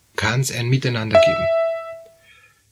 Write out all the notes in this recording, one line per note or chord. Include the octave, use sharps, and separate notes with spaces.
E5